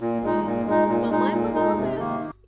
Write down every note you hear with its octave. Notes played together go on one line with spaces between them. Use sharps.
A#2
G#3 D#4
A#2
G#3 D#4
A#2
G#3 D#4
A#2
G#3 D#4
C3
D#3 A#3